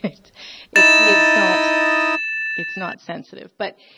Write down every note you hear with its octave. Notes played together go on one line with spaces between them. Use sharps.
D#4 E4 D#5 A6 E7